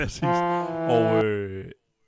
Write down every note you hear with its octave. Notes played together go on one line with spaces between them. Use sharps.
F3
E3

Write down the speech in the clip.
Ja, præcis. Og øh,